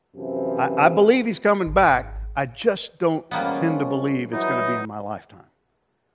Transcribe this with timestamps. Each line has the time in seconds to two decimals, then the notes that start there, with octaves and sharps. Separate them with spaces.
0.15 F#2 C3 E3 F3
1.66 G#1
3.31 F3 G3 G#3 A#3 B3 C#4
4.32 E3 F#3 D#4 E4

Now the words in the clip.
I, I believe he's coming back. I just don't tend to believe it's going to be in my lifetime.